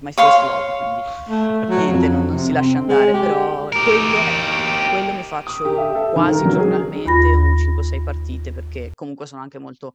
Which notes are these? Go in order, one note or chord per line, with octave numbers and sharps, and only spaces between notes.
C#5 F5 C6
A3
F#3
F2
C3
C4
G#3
G4
G4 A#4
D#6
G4
E5
A4
D#3
A#4
F#3
G#4
D#2 F4 B5 A#6